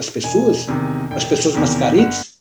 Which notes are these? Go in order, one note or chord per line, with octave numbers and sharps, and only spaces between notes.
E1 G#5
E2 C3 D#3
E1 G5
E2 C3 D#3
G1 F#5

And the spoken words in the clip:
as pessoas, para as pessoas mais carentes,